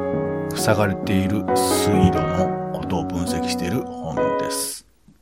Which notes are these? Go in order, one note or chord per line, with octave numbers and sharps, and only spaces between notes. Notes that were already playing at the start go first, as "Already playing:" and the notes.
Already playing: F#2 G#4 C#5
D#3
F#3
F#2
F#2 F#4 B4
D#4 G#4
D#3 F#4
D#4
F#3 F#4
F#2
B3
B3
C#3 B4 D#5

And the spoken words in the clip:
塞がれている水路のことを分析している本です。